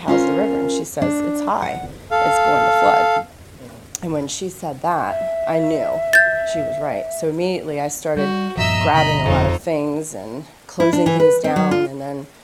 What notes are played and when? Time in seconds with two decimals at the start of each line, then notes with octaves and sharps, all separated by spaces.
0.08 C#4 F4 A#4 C5
1.02 D4
1.62 F#5
2.11 A4 F5
5.09 E5
6.13 G6 A6
8.17 G3 F#4 G6
8.57 G2 A#2 F3 D#5 E5 A#5 E6
8.94 G1 B2 D3 B5
9.26 F2 D#4 C5
10.80 E4
10.93 D4
11.06 E3
11.20 B4
11.44 C4
11.56 F#3
11.71 F4